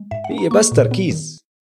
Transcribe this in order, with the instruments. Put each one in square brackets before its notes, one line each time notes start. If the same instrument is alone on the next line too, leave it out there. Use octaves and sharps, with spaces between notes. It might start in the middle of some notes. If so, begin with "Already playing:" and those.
Already playing: [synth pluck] G#3
G#2 E5
F#5
C#4
A#5
A#3 C#6
A#2
B3
D#3